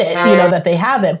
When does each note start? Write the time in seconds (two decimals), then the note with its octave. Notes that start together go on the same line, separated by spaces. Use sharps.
0.13 F3